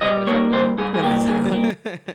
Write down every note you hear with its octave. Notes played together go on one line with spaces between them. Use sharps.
G3 D#5
A#3 C#5
G2 C5
G2 G#4
G#4
A#3 G4
G2 G#4
A#3